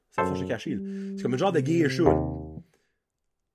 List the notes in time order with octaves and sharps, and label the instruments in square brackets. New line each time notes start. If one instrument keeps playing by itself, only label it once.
[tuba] F#2 [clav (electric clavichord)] A4 C5
[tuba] G3
C3
[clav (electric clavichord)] D#2